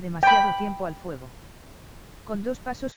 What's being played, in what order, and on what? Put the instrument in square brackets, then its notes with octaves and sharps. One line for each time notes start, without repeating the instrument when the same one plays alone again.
[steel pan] G5 B5